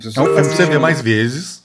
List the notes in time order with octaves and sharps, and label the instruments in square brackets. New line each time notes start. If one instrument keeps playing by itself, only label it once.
[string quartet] D#3 [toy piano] G4 A#4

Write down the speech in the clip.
é um tá filme que você vê mais vezes.